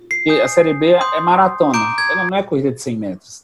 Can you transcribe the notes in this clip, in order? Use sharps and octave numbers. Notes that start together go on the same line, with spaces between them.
C7
G#5 D#6 G6
C6 D#6 G6
A#5 D6 G6 D7
G#6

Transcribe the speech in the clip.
porque a Série B é maratona, ela não é corrida de 100 metros.